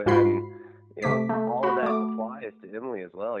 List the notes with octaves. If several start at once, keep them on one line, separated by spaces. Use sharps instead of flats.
G#2 F4 F#4 B5 C7
C3 A3 D6 B6
A3
F#4 F#5 B5
A3 D6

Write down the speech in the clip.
And you know all of that applies to Emily as well.